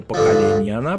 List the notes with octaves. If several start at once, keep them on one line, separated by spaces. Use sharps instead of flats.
G2 D3 F3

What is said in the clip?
поколения. Она